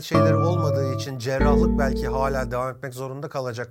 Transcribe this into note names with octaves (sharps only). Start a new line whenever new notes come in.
G#2 D3 E4 C#5 D6
A1 G3 A#3 A4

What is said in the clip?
şeyleri olmadığı için cerrahlık belki hala devam etmek zorunda kalacak.